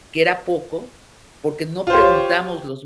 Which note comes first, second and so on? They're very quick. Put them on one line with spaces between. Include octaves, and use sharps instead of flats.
F4 C5 G4 C#5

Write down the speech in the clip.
que era poco, porque no preguntamos los